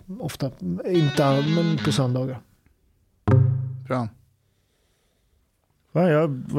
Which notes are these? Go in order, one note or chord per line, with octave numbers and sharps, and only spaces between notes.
F#4
D4
A3
G#3
G#2
G#2 C3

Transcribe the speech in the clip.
Ofta. Inte, men på söndagar. Bra. Va, jag,